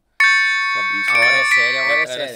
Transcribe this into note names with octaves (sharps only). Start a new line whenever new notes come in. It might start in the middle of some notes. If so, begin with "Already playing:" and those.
C#6 G6 A6 C#7
D6 G6 C#7
D7
A6 C#7
B6 D7